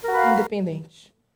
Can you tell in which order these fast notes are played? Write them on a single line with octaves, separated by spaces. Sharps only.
A#4 F#4 B4 F5